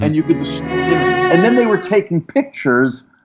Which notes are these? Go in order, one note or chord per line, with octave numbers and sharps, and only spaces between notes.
D#2 C#3 E3 G#4
F#4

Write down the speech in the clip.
and you could distort the image. And then they were taking pictures